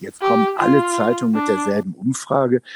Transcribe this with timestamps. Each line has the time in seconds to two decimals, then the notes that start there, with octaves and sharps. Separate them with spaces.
0.21 G4
0.59 F4
1.34 D4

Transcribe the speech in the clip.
Jetzt kommen alle Zeitungen mit derselben Umfrage.